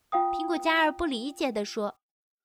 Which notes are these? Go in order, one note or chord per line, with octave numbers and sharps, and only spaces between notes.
F4 F5 G5 D#6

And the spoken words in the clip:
苹果嘉儿不理解地说。